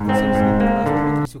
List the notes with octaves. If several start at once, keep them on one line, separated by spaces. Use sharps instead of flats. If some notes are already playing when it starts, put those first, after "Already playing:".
Already playing: G#2
C4
G#2
A#3
D3